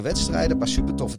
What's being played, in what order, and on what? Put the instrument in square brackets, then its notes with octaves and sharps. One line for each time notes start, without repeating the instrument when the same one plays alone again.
[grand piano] C#2 [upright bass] B3
[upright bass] A#3
[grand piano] C#2 [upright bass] B3
[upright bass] C4
[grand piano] C#2
[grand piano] C#2 [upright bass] C#4